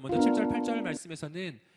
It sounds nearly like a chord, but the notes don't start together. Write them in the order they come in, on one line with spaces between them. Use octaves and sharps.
F4 A#4 B3 D4